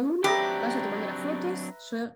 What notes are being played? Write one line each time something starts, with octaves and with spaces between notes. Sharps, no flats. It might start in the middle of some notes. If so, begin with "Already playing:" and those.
F#3 C4 D4 G4 B4 E5 A#5